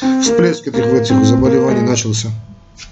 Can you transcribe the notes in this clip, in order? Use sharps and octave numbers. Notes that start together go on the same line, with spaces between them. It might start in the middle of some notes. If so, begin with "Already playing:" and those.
C4
A#3
A#3
C4
A#3
G#3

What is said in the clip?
всплеск этих, этих заболеваний начался